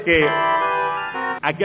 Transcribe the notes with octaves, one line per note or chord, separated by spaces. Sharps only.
E4 G4 D5 A5 B5 C6
G4 B4 G#5
A5 F6
C4 F#4 A#4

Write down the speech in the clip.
que aquí